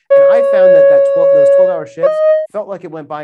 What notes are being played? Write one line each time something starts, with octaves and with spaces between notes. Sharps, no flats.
C#5
C#5
D#5